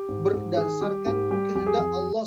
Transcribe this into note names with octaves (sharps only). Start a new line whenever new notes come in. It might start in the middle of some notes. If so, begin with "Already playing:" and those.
Already playing: G4
G#2
G#2
D#3 G#4
G3 G4
G#2 G4
G3 G4
F2 G4
G#4
F2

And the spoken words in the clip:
berdasarkan kehendak Allah